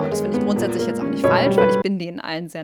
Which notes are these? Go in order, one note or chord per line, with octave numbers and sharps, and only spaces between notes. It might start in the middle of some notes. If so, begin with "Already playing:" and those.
Already playing: D#3 B3 C#5
G#3
B3
A#2
A#3
C#4
B2 C#5
G3
B4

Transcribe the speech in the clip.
Und das finde ich grundsätzlich jetzt auch nicht falsch, weil ich bin denen allen sehr